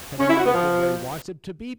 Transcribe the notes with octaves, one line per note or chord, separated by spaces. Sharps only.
C#4
E4
F#4
B3
F3